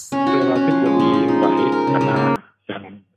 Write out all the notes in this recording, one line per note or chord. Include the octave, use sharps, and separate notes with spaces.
C#4
F#4
F#4
C#4
F3
G#3
F3
F3
D#4
G#3
A#4
A#4
C#3
C#3
A#3